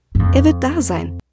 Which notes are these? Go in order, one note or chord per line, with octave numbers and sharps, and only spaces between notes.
G2
F2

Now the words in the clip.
Er wird da sein.